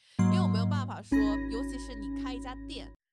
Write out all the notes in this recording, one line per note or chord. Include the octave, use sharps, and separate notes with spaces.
G#2 F#3 A#3 C6
G#1 C#4 B5 A#6